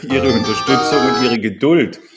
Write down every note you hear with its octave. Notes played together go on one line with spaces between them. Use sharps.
F2
A5 D6
G4 D6
D#4 F#4 A#4
E4 G#4 G5
F#5 B5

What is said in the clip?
Ihre Unterstützung und Ihre Geduld